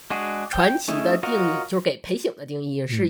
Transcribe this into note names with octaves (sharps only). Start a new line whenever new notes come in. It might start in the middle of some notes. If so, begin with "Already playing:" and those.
G#3 D4 F#4 G#4
G5
A3 C#4 D#4 E4 G#4
F4 F#4 A#4 C#5 D#5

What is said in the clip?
传奇的定义，就是给裴醒的定义，是嗯。